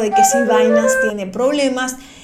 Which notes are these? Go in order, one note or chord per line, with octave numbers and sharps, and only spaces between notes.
G5
C#5
B4
D5
C5